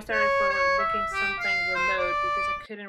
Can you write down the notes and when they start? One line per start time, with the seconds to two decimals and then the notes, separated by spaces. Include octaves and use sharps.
0.11 C#5
0.50 C#5
0.78 E5
1.14 G4
1.40 F5
1.75 C5
1.98 D5